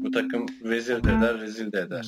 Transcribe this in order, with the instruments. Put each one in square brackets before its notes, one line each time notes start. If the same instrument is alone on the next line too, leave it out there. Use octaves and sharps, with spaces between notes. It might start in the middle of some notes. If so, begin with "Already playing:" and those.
Already playing: [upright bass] C4
C4
A3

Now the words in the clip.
Bu takım vezir de eder, rezil de eder.